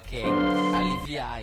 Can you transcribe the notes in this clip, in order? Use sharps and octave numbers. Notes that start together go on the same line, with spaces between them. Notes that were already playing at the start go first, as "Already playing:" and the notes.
D3 F#3 B3 D4 C5 F5 C6